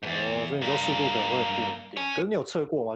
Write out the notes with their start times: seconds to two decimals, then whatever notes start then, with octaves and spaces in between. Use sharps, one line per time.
0.03 E2 G#2
0.61 G2 A#3
1.97 C#5 G#5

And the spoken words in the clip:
哦，所以你说速度可能会很不稳定。可是你有测过吗？